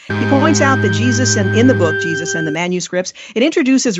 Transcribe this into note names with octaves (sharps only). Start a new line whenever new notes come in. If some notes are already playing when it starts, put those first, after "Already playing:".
G#2 G4 G6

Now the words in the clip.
He points out that Jesus and in the book Jesus and the manuscripts, it introduces